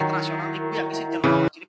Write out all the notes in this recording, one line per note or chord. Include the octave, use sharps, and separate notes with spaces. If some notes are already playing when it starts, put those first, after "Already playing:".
Already playing: D#3 F#3 A#4
E4
E5
E4
A#4
E4
E5
E4
C#3 E3 E4